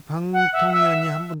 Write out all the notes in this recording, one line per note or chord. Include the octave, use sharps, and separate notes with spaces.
F#5
E5
F#5
E5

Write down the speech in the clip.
방통위원이 한분